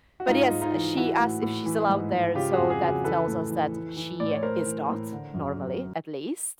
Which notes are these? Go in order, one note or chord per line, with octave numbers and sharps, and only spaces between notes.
F#4
G#2 D#4 F4
G#2
D#4 F4
E3
E3 E4 F#4
A2
A2
E3
G#2
G#2
C#3 F4 G4
F#4 G#4
F2
F#4 G#4
C#3
F#4 G#4
E3 A4 B4
A2
E3
E3
E3
A2 D5
C#5
A2 A#4 C5
E3
A2
D3
F#2
F#2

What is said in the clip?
But yes, she asks if she's allowed there, so that tells us that she is not, normally, at least.